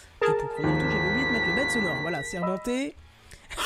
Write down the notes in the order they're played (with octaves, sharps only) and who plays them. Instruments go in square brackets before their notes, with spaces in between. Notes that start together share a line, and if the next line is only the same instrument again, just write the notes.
[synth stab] G#4 A#4 A5
[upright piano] G#1 D#2 F3 [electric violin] B6
[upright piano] D#5 B5 E6